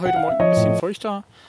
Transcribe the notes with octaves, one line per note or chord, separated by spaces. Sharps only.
F#5
F5
E5
F3 C#5 D#5
A2